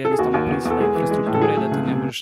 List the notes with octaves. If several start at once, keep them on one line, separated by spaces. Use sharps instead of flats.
A4
G#4
D#2 F#4
D#2
E2
E2
A4
G#3 G#4
E3
G#3
A2
A4
F#3 G#4
A3
C#2
C3